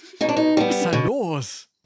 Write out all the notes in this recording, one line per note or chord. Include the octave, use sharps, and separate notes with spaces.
B2 D#4
D4
D#4
G3 B3
B2